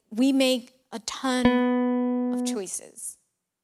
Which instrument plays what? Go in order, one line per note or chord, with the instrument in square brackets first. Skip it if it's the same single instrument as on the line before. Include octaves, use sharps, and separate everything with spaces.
[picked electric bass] B3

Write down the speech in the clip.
We make a ton of choices.